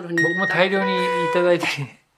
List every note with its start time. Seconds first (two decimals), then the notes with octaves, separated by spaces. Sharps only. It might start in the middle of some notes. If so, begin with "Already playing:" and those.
0.18 A#6
0.82 B4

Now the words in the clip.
僕も大量にいただいたりね